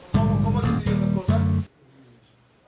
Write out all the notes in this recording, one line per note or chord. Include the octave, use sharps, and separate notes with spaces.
A#1 G#2 D3 G3
D#1 A1 F2 A#3
D#1 G3
F#2 D3 A3